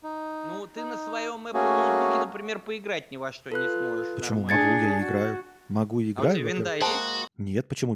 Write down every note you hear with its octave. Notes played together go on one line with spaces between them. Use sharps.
D#4
D#4
A3 A#3 C#4 F#4 G#4
F4 A4 B4 F#6
D4 G#4 G#6 A6 C#7
F#4
G#4
G#3 A#3 F#4 C5 G5 A5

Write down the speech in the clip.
Ну, ты на своем Apple ноутбуке, например, поиграть ни во что не сможешь. Почему? нормально. Могу, я играю. Могу и А у играю. тебя винда есть? Нет, почему?